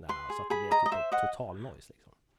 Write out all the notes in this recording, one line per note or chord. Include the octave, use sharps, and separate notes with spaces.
B4 C6
G#4
G#4 B5
D#5 A#5
D#5
C5 E5
D#5 F#5